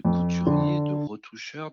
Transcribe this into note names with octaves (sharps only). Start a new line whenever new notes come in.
F2
D3